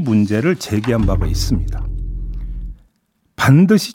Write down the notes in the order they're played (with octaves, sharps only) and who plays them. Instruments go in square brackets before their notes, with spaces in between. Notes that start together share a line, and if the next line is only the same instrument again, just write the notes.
[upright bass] F1 A#1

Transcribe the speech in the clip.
문제를 제기한 바가 있습니다. 반드시